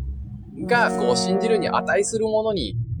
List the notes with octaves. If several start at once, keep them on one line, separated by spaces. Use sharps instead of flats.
F#3 A#3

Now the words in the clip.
がこう信じるに値するものに、